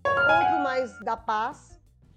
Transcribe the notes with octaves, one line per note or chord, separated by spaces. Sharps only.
C#5
F6
G#5
F#5